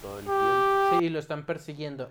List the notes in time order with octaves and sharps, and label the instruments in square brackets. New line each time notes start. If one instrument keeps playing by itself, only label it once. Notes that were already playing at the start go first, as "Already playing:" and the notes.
[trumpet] G4